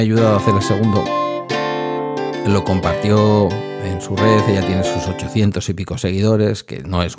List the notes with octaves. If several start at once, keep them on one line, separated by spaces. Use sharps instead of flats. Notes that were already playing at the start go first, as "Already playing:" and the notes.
C3 F3 A3 C4 E4 G4
D4 F4
E4 G4
F4
G4
D4 F4
D3 A3 C4 F4 A4
E4 G4
F4 A4
G4 B4
G4 B4
D3 G3 B3 G4 B4
A4 C5
G4 B4
D3 A3 C4 F4 A4
E4 G4
D4 F4
F4 A4
F4
E4 G4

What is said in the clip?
ayudado a hacer el segundo lo compartió en su red, ella tiene sus 800 y pico seguidores, que no es